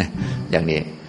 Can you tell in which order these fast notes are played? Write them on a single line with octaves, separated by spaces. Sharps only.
F#3 D4 B2